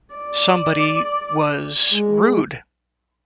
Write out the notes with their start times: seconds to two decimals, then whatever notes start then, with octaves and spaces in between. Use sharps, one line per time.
0.15 D5
1.90 G#3